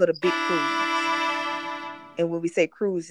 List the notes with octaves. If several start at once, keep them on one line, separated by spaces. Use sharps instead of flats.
D4 E4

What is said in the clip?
are the big crews. And when we say crews,